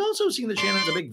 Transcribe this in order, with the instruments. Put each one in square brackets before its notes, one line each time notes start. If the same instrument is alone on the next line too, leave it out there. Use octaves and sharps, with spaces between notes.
[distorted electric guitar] D5 [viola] C6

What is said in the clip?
also seen that Shannon's a big